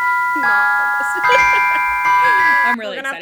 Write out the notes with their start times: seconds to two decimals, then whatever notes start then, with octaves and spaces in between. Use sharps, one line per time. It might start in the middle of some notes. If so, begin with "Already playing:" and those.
Already playing: B5 F6 B6
0.43 G#5 D6 F6 G#6
1.24 B5 D#6 G6 C7
1.32 D7
1.38 C7
2.05 B5 D6 G6 C7
2.24 G#6
2.40 B6
2.46 G#6